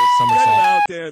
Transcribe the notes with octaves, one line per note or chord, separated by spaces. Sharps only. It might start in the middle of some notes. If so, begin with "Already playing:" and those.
Already playing: B5
A5
G#5